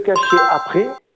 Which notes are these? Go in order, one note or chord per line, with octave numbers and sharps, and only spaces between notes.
C6
G6
E6
G5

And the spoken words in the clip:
cachets après,